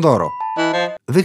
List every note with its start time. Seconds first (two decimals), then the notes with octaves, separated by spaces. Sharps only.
0.08 B5
0.24 B5
0.40 A5
0.57 E3 D#5
0.73 F3